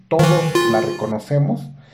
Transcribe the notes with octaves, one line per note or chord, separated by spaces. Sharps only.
D#3 E3
F4